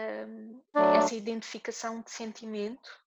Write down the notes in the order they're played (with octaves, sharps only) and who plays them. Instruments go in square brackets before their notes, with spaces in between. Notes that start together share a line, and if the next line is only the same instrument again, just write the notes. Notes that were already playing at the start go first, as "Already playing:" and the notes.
[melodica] F#3 A3 D4 D5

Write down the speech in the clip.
essa identificação de sentimento